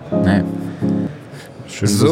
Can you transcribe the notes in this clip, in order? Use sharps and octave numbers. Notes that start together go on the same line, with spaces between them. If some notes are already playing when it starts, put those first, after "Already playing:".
G#2 F3 C#4 D#5
G#2 F3 C#4